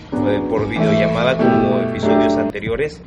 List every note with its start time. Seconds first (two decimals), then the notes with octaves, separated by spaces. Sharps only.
0.12 C#3 F#3 B3 D4 F#4
0.76 E3 A3 E4
1.39 B2 A3 E4 G4
2.03 F#3 A3 D4 G4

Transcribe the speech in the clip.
eh, por videollamada como episodios anteriores.